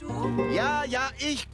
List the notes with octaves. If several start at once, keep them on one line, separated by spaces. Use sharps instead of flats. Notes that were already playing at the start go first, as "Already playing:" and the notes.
Already playing: D4
A#2 F4
A#3 G4
A#2 G4 C5